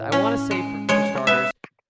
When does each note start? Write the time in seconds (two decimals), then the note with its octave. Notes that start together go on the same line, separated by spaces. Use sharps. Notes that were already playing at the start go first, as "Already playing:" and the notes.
Already playing: A2
0.12 C#4
0.51 G#3
0.89 G#3 C#5
1.27 B3 E5